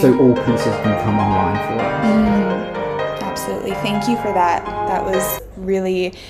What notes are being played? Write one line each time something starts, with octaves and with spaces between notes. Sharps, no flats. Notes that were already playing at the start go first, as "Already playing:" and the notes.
Already playing: D2 C3 G3
A#4
D2 D3 G#3 C5
A#4 D5
C5 D#5
D5 F5
D#2 D3 F3 D#5 G5
G5 A#5
G#5 C6
D2 D3 G#3 G5 A#5
D#5 G5
D2 C3 D#3 G3 D5 F5
D5 F5
G2 F3 G#3 A#4
C5
G2 D3 G3 A#4 D5
C5 D#5
F2 D#3 G3
D2 D3 G3 D5 F5
F5 G#5
G#2 G3
G#2 F3 G#3 G#5 C6
D3 G3 C5 D#5